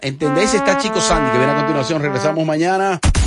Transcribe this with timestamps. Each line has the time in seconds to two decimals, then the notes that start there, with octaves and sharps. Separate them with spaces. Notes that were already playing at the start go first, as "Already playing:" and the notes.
0.23 C4
0.54 C#4
0.84 A3
2.05 G3